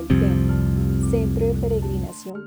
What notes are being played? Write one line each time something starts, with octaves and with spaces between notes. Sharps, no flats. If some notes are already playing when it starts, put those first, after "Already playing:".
C2 F2 C3